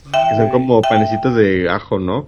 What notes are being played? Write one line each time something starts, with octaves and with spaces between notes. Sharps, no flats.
E5 G5
E5 G5